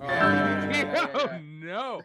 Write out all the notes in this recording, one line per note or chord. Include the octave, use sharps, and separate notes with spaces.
A6
G2 D3 G3 C4 E6 G6